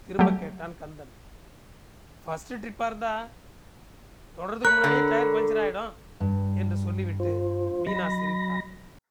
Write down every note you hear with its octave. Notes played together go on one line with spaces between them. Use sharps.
F#3 G3 A3 G4
A#4 C#5 B5 F#6
D3
G2
F4 C5
F#3 D#5 B5 A#6